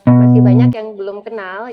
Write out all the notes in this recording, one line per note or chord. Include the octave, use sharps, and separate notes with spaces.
B2